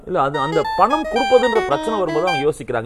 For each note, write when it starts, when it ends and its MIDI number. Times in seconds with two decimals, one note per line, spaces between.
0.34 0.50 82
0.52 0.60 68
0.64 0.84 81
0.90 1.03 80
1.04 1.12 75
1.16 1.38 79
1.43 1.55 82
1.55 1.65 66
1.71 2.00 63
2.08 2.22 64
2.27 2.40 79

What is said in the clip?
இல்லை அது அந்த பணம் கொடுப்பதுன்ற பிரச்சனை வரும்போது அவங்க யோசிக்கிறாங்க.